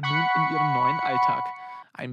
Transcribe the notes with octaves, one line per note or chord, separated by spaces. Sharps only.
F#5 B5 C#6 C#7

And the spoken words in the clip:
nun in ihrem neuen Alltag. Ein